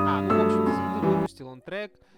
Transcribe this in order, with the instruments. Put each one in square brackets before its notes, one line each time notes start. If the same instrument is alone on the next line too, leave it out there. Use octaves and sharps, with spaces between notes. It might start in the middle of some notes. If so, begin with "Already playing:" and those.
Already playing: [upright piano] G2 D#6
F#3 A3 E6
F#2
E3 G3